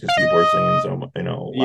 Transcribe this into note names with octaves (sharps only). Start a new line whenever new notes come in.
F5
D#5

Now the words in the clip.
because people are singing so much, you know. Loud.